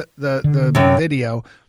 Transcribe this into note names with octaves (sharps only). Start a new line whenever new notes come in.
D3
F#2 C3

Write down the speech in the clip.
the the, video,